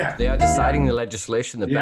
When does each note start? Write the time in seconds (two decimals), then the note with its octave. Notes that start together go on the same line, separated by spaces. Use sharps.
0.19 F#1
0.39 D#2 E4 F5
0.60 C2